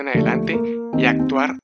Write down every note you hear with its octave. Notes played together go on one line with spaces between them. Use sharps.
D#2 D3 F3 A3
A#3
D#2 D#3 C4
C4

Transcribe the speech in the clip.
en adelante y actuar